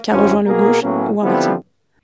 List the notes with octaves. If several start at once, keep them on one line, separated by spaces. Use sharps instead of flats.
G#1 F#2 C#4 E4 F#4 C5
B2 A#3 G#4 A#4
A2 F#3 A#3 B3 C#4
D3 F3 B3 C4 E4 G4